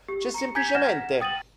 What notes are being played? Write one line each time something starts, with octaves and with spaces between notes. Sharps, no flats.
G4
A#5 C#7
G#5 A#5 G6 G#6 B6
F#5 F6 A#6 E7
G5 D#6 A6 D#7 F#7